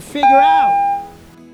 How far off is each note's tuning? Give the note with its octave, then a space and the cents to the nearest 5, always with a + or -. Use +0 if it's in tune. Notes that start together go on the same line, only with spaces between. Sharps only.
G5 +40